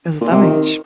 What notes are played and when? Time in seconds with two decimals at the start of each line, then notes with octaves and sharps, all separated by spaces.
0.21 A#2
0.32 C3
0.42 D#3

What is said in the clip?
Exatamente.